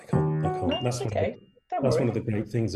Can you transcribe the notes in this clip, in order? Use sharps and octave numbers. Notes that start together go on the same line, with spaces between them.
D#2
F#4
F7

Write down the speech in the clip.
I can't. I can't. No, that's the- okay. Don't that's worry. one of the great things